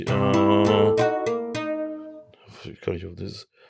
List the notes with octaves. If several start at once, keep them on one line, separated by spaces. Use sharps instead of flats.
E2 C3
E4
D#2 A4
D#4 F4 F#4
A#3
D#4